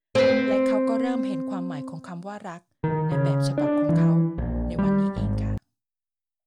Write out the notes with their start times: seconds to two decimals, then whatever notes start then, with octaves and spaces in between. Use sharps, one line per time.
0.15 C4 B4
2.84 D#3
3.12 C#3
3.58 D4
3.89 E3
4.38 A#1
4.79 G3
5.16 G#1